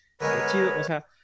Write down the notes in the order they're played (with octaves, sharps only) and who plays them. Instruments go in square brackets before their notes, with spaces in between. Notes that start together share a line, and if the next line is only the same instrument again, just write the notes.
[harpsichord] D3 G#3 B3 [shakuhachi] A#4 [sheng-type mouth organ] B4 C#5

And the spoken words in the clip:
qué chido, o sea,